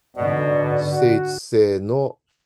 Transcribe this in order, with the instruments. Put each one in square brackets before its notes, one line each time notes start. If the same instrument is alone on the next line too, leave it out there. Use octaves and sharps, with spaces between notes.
[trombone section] B1 B2 [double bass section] G#2 D3 [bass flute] D5
[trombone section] F#4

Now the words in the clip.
聖一性の